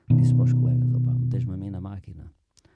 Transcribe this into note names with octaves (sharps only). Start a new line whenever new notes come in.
B2 D#3